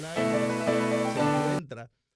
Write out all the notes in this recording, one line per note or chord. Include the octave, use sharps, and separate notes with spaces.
B2 A3 E4 E5
D5
B4
E5
B2 A3 E4 D5
B4
D5
G5
D3 B3 D4 A5
G5